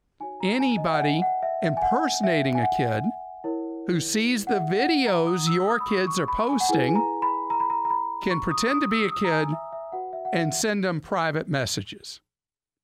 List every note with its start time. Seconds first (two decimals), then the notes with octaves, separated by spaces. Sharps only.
0.20 D#4 F#4 C#5 G#5
0.40 A#5
0.60 G#5
0.77 D#5
0.85 E5
0.93 F#5
1.02 G#5
1.22 F#5
1.42 E5
1.62 E5
1.77 G#5
1.82 F#5
2.24 E5
2.55 G#5
2.63 F#5
3.44 E4 A#4 C#5
4.47 F#5
4.52 E5
4.79 F#5
5.06 A#5
5.27 D#6
5.47 E6
5.68 D#6
5.80 B5
5.88 C#6
6.07 C#6
6.28 B5
6.49 G#5
6.60 F#5
6.69 E4 G#4 B4 G#5
6.89 G#5
6.95 A#5
7.22 B5
7.50 A#5
7.60 B5
7.70 A#5
7.85 A#5
7.90 B5
8.31 C#6
8.51 D#6
8.71 D#6
8.91 E6
9.12 D#6
9.25 A#5
9.32 G#5
9.52 E5
9.73 E5
9.92 F#4 B4 F#5
10.13 E5
10.25 F#5
10.33 E5